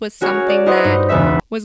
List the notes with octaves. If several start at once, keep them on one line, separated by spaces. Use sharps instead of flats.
C#4 F#4 G#4 A#4 C#5
D5
E4 F#4 B4 C5 D#5 F#5
G2 D#4
E1 C#2 B4 E5 B6